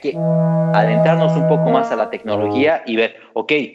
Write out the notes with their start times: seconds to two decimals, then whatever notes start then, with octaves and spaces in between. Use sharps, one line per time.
0.14 E3 D#5
1.65 A#3
2.27 G#2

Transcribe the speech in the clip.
que adentrarnos un poco más a la tecnología y ver, ok,